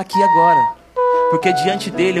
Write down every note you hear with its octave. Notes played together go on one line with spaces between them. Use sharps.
A#5
B4
F#5